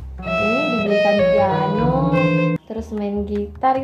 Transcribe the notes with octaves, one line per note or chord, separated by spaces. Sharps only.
F#3
F3 G3 E5
G3 A3
D#5
F3 G3 C#5
D#3 F3 B4
D3 E3
C5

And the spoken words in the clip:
ini dibelikan piano terus main gitar.